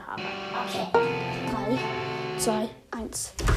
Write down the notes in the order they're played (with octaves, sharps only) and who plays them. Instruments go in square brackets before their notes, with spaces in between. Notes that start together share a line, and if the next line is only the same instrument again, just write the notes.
[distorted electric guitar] G3 F#4
[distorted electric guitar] F2 B3 [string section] C3 A4 [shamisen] A#4
[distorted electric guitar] F#4 C5